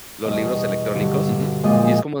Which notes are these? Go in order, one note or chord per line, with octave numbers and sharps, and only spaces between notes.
E2 B2 G3 D#5
G2 D3 F#3
A#2 F3 G#3 D#5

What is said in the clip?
los libros electrónicos? Y es como